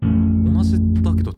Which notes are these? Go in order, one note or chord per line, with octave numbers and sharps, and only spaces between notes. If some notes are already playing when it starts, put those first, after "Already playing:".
A1 F2 A3 C#4